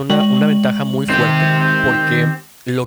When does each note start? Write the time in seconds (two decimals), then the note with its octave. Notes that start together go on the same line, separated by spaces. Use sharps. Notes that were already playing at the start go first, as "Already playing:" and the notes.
0.10 G#3 F#7
1.10 D#3 C4 G4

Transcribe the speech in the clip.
una, una ventaja muy fuerte porque lo